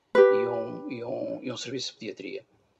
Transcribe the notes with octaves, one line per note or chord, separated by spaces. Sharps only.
G4 B4